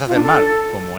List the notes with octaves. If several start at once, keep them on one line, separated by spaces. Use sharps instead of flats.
F4
D4
A4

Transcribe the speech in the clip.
a hacer mal, como